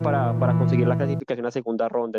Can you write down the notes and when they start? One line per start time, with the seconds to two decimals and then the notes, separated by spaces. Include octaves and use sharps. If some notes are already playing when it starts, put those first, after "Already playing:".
Already playing: A#2 E3
0.40 E3